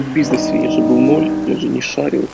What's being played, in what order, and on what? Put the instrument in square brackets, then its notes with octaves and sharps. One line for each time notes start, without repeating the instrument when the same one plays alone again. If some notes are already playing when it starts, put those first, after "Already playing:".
[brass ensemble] G2 D#3 G3 B3 D#4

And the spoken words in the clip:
в бизнесе я же был ноль, я же не шарил